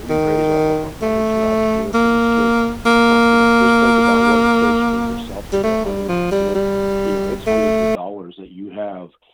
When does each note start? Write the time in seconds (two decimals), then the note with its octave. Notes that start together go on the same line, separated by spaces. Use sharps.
0.10 D#3
1.02 A3
1.94 A#3
2.86 A#3
5.53 G3
5.63 A3
5.85 G3
6.09 F3
6.31 G3
6.55 G3
7.47 A3